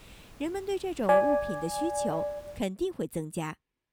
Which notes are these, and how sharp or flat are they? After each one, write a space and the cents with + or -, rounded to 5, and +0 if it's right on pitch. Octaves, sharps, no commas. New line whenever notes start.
D5 -5 G#5 +0